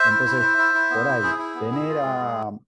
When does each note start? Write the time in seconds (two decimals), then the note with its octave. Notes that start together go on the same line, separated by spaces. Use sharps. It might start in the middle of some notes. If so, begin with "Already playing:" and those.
Already playing: C5 E5
0.10 E4
0.26 E4
0.42 E4
0.58 E4
0.74 E4
0.90 B3
1.07 E4
1.23 E4 G#4
1.39 E4
1.55 B3
1.71 E4
1.88 F4
2.03 G#3
2.20 G#3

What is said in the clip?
Entonces, por ahí, tener a,